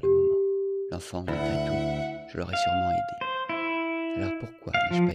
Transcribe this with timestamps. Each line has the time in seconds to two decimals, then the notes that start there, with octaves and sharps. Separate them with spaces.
0.03 G4
1.28 D2 E4 E5 F#5
2.53 F5
3.21 C5
3.49 E4
4.74 F5
4.91 F3